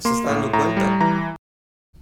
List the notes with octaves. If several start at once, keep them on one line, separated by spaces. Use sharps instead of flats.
A#3 C6
A2
A2 A#5
G3
E3 A#5